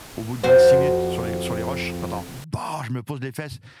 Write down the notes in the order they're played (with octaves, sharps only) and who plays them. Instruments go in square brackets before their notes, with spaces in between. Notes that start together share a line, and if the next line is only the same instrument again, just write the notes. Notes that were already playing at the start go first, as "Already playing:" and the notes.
[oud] F2 F#4 C5